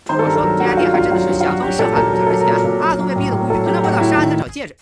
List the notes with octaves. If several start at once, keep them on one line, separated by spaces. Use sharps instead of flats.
D#3 C5
A4
G2 A#4
A4
F#3 A#4
G2 F#4
D#3 F4
G2 F4
F#3 F4
G2
F4
F#3 F#4
F#3 G4
A#2 A4
A#4
A#2 A4
F#3 A#4
F#3 A4
A#4
A#2
A#2
F#3
F#3
A2
A2
F#3 A4
F#3 G4
A2 F#4
A2 E4
D#3